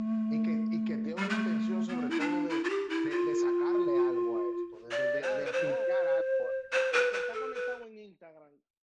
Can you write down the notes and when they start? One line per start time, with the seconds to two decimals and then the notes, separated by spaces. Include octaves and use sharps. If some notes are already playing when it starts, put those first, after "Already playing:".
Already playing: A3
1.17 G3
1.30 A3
1.89 B3
2.10 E4
2.20 D4
2.49 E4
2.64 F4
2.70 G4
2.90 E4
3.11 F4
4.91 D5
5.23 C5
5.45 B4
5.52 C5
6.73 C5
6.93 B4
7.13 B4
7.33 A4
7.55 B4